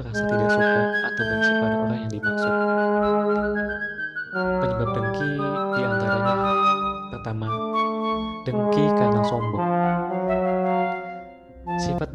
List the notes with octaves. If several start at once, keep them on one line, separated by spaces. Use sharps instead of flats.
G#3 G6
F#6
F#6
G#6
G6
G#6
A3 G6
G#3 F#6
F6
F6
F#6
E6
F6
F#6
G#6
G6
G#6
G6
F#6
F#3 F6
E6
G3 D6
G#6
G6
G3 D#6
E6
F6
F#6
F6
E6
D#6
A3 D6
C#6
C#6
G#3
C6
B5
C6
F3 A5
F#5
F#3 F5
E5
F5
F5
F3 A5